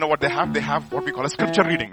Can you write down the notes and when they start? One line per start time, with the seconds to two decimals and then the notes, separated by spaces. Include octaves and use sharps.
0.21 F4
0.43 D2
0.92 F#4
1.39 E3